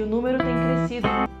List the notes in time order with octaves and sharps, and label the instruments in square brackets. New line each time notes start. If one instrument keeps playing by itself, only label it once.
[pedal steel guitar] E3 E4
G#3 C4 F#4 G#4 A4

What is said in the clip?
o número tem crescido